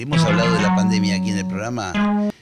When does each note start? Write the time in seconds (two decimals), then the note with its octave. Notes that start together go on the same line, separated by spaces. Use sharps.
0.13 E3
0.28 F3
0.43 F3
0.59 F#3
1.94 G#3